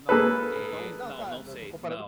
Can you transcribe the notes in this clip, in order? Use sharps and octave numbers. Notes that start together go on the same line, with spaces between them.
A#3 G#4 A4 B4